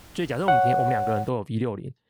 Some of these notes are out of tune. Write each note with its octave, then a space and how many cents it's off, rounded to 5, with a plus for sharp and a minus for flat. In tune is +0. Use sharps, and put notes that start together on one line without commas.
C#5 +0 F#5 +0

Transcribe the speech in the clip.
所以，假设我们今天我们两个人都有 V 六零，